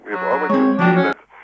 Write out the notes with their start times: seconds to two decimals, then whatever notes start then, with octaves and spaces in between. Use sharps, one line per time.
0.13 F#3
0.50 G#3 C4 C#5
0.79 F3 F#3 D4 G5
0.96 C#4